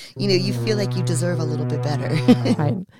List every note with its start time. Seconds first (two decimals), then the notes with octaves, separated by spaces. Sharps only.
0.16 C3
0.44 B2
0.55 A#2
0.67 B2
1.28 B2
2.40 A#2
2.50 A2
2.59 A#2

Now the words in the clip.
you know, you feel like you deserve a little bit better. right.